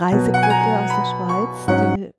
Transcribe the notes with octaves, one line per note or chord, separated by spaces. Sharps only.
B2 F#3 B3
F#5
G#5
A#5
B5
C#6
G#2 F#3 C#4 F#5